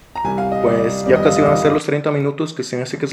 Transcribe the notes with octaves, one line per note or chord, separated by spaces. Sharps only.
A#5
C2 C3 G3 G#5
F5
D#5
C2 C3 G3 D5
G1 F2 D#3 G3 D5
D#5
F5
D#5
G1 F2 D#3 G3 F5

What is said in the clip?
pues ya casi van a ser los 30 minutos, que se me hace que es